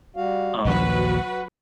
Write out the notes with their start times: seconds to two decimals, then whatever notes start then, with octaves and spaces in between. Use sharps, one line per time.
0.16 G3 F#4 F5
0.65 A#1 D#2 F3 F#3 F#4 B4 F#5